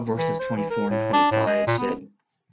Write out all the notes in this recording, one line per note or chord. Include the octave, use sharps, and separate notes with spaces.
E3
C5
E3
A#4
A2
D4
A2
G#3
A#2
B3